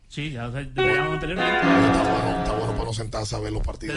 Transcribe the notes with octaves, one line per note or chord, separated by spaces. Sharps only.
F#4
G#3 B3 F4
F2 G#2 E3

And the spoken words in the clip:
Sí, ya detallamos anteriormente. Oye, está bueno, está bueno para no sentarse a ver los partidos.